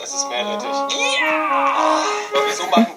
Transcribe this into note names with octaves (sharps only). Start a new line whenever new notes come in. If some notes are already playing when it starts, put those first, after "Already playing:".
C#4
G#3
B3
C#4
C#4
D#4
C#4
D#4
G#4
G#4